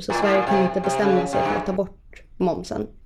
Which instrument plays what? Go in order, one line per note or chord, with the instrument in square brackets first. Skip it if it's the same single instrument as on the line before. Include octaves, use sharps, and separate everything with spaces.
[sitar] A2
G#2
A#2
C3
C3
C#3
C3
G2